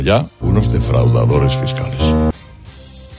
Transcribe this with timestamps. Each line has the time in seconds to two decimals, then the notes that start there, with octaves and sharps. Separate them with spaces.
0.41 A#1
0.80 A#2
1.33 C3
1.98 D#2